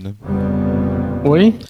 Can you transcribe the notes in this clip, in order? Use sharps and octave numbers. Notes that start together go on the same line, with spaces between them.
G1 F2 A#2 C#3 G3 B3